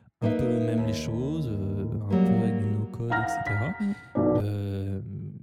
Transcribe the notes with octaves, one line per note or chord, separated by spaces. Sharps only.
A#3 D#4 B4 E5
D#2
F#3 G3 A#3
F5 F#5 A#5 F6 A#6
B6
B1 B2 D5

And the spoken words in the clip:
un peu eux-mêmes les choses, euh, un peu avec du no-code, etc. Mm. Euh,